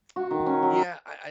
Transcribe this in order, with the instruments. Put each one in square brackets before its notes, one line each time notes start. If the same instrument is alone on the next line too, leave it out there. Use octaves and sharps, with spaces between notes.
[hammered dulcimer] F#4
D#3
C#4
F#3